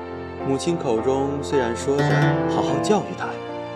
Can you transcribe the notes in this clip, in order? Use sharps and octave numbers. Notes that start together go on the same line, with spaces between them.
D3
D3
E3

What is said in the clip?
母亲口中虽然说着好好教育他，